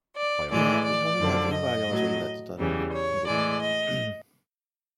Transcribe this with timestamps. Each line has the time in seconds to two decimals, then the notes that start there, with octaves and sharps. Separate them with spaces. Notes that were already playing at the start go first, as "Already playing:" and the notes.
0.16 D5
0.51 A2 E3 G#3 D5
0.85 D5
1.20 F#2 D3 F3
1.54 D#5
1.89 A2 F#3
2.58 E2 C#3 E3 G3
2.92 C#5
3.26 A2 E3 G#3 D5
3.62 D#5